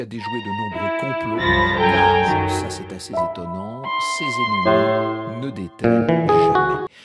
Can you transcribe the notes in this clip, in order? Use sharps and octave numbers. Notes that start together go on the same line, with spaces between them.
A#5
E4
C2 F#2 F3 B5 A6 A#6
F#2 A4 G5 G#5 A#5
F#2 D#3 F#3
E5 B5
C6
A2 G4
A#2
E3
G#4
F#4